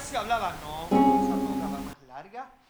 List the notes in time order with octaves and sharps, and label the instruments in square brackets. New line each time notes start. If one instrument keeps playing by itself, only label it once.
[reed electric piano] G3 C4 F4 [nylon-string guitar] C#4 G#4